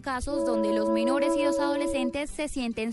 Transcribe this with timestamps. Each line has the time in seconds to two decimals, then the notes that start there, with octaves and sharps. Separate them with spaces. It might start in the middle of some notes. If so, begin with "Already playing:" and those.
0.28 E4 C#5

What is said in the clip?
casos donde los menores y los adolescentes se sienten